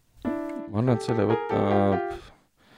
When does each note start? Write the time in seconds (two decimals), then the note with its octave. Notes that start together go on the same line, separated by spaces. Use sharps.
0.25 D4 E4
0.87 G4 A4
1.08 G4 A4
1.30 G#4 A#4
1.50 G4 A4
1.71 F4 G4
1.92 F4 G4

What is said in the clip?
ma arvan, et selle võtab,